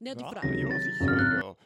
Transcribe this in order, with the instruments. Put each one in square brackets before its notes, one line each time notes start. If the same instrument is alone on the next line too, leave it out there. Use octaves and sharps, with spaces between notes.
[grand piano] C#2 C3 D#3 F#3 [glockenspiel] A#6
[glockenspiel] A6
[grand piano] G#1 F#2 C#3 F#3
[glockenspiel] F6
F#6